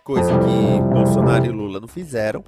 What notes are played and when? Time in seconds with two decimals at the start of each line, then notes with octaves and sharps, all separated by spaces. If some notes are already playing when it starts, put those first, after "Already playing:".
0.16 F2
0.31 C3 E3 G3
0.46 F2
0.61 C3 E3 G3
0.76 F2
0.91 C3 E3 G3
1.07 F2
1.21 C3 E3 G3